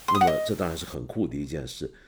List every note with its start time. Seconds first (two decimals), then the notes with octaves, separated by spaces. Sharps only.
0.08 C6
0.15 D#6
0.21 F#5
0.27 D#5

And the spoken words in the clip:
那么这当然是很酷的一件事。